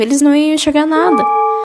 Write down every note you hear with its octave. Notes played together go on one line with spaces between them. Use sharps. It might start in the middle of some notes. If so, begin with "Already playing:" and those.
A4
G#5
D6